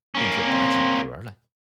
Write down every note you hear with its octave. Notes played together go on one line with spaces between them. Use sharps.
A#3 C#4
C4